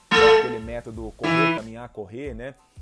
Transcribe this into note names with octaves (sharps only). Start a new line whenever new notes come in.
A3 A4
E3 E4